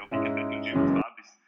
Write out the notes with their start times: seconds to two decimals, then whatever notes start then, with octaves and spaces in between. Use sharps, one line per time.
0.11 G#2 G#3 C#4 E4
0.73 F#1 F#2 E3 G#3 C#4